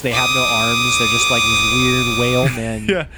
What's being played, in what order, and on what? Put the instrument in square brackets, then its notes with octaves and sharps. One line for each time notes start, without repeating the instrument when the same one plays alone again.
[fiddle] D6 D#6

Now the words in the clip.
They have no arms. They're just like these weird whale men yeah.